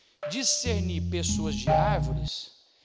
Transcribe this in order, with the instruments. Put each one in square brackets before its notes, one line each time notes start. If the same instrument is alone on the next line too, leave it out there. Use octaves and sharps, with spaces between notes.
[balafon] D5
[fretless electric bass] F2
D#1 G#3
[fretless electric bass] A#1 D3 D#3 [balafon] D#5 G5 G#5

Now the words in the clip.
discernir pessoas de árvores,